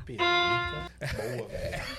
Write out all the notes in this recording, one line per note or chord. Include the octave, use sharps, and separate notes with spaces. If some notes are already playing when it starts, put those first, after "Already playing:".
F4